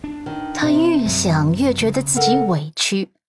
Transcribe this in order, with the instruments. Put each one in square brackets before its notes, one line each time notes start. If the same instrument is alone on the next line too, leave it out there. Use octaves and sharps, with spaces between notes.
[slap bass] D4
[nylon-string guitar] D#3
C3
[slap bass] F#2 F#3
C#3
[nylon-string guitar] A4 A#4 F#5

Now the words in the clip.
他越想越觉得自己委屈，